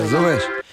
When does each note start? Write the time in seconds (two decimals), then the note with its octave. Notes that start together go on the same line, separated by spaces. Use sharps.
0.07 E4 G4
0.19 G4
0.29 F4 C5
0.33 E4 G4
0.42 F4